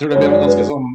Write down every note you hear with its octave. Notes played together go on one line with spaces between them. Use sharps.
B4
F#2 D3 G#3 C#5
D5
B4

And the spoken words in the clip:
tror det blir en ganske sånn,